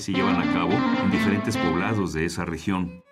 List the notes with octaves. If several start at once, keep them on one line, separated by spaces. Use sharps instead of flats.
C4
A#3
C4
D4
D4
C4
A#3
C4
A3
C4